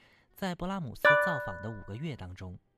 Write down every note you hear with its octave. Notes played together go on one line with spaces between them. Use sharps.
D5 B5 F#6 A6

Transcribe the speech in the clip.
在勃拉姆斯造访的五个月当中，